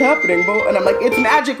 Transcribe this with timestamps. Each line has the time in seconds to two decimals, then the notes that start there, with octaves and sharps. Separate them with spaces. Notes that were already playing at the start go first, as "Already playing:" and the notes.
Already playing: D#4 A#4 C7
0.31 A4
0.59 C5
0.85 A#4
1.12 A4 D7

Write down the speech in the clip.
happening?" But and I'm like, "It's magic.